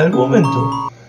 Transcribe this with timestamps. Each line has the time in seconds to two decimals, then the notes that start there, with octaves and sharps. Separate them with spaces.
0.13 C#3 D#6
0.44 A#5 C#6
0.72 B5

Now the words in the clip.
algún momento.